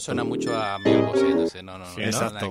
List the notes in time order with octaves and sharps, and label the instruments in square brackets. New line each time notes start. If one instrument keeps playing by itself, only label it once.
[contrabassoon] D#1
[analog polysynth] A6
[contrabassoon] C2 [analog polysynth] A2 G#4 D#5
[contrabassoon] C3 [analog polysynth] C#4 A#4
[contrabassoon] E2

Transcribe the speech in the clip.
suena mucho a Miguel Bosé, entonces no, no, no, Sí, no nada Exacto.